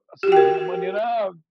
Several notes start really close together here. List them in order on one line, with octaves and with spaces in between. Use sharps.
G4 F#4 G5 A#4